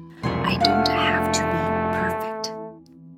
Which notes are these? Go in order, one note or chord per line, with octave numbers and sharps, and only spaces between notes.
E1 C2 F2 A#2 A3 G#5 C6
F1 F3 A3 D4 F5 F#5 F6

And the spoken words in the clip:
I don't have to be perfect.